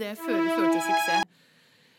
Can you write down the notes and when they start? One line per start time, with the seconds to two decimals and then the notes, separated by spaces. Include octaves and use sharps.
0.16 E4
0.66 G#5